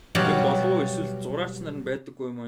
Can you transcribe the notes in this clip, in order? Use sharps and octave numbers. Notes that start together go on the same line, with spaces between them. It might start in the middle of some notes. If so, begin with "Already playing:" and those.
B2 F#3 G3 G4 F5 F#5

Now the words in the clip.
Юм болов уу эсвэл зураач нар нь байдаггүй юм уу?